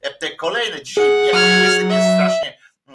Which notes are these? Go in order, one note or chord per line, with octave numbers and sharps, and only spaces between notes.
G#4 F#5
F#3 F6 G#6
E5